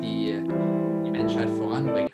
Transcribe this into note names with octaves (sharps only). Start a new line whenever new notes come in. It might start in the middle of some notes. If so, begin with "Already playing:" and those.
Already playing: E3 C4 E4
E3 G3 E4 C5 E5
A2 G3 E4 A4
C4 A4 D5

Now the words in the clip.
Die die mhm. Menschheit voranbringen.